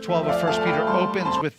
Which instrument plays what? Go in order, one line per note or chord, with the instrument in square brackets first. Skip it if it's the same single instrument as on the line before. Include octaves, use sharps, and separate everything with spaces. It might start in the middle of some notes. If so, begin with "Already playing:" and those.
Already playing: [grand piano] A3 C4
F3 E5
E5
D5 F5
A3 F5 A5
G5 B5
G3 A5 C6
B5
C4 A5 C6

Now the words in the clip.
12 of 1 Peter opens with